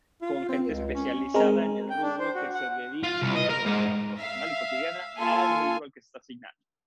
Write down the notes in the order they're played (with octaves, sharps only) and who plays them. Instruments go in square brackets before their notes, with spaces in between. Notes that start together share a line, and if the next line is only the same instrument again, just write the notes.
[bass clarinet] F4
C4
C#2
C#4
[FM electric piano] G#3 C4 A#4
[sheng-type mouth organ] G5
D4
C5
F#4
F#5
[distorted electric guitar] F4
C2
D#5
A#4
G#2
[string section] E5 F5
A#3 F4 A4 G#5